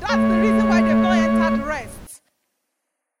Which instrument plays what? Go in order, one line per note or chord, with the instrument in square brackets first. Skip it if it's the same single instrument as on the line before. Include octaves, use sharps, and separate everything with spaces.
[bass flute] A3 [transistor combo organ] C#5